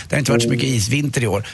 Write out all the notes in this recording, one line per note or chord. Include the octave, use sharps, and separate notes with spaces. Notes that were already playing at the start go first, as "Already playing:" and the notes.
A#2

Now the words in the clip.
Det har inte varit så mycket isvinter i år.